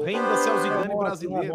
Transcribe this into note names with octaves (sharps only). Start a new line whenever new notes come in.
B3 D4 G4 B4 C5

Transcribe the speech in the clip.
Renda-se ao é Zidane é brasileiro.